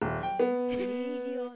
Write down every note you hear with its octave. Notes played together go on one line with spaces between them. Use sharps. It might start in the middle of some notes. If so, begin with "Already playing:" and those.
D#1
G5
B3